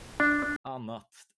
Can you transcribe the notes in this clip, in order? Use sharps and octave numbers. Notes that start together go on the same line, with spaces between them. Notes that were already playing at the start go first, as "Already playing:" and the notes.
D4